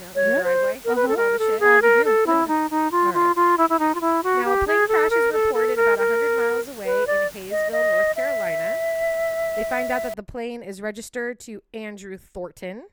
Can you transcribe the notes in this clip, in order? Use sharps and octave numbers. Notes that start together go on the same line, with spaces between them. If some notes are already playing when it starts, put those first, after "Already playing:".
C#5
C5
A#4
B4
A4
A#4
A4
G#4
A#4
A4
E4
D#4
D#4
F4
F4
F4
E4
E4
D#4
F4
E4
F#4
G4
G#4
A4
A#4
A4
A4
A#4
A#4
B4
D5
D#5
D#5
E5